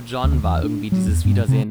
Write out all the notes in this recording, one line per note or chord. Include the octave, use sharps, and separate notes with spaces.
D2
E2
D4
F#3
E2
G2
C3